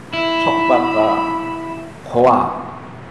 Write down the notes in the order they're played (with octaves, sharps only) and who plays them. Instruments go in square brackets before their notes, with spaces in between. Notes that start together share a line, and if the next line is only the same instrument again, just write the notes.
[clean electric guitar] E4 [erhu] B5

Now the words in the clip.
속박과 고와